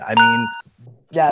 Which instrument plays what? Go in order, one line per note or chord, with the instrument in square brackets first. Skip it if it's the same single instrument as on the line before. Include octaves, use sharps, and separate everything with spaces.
[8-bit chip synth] A#5 F#6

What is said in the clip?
I mean, yeah.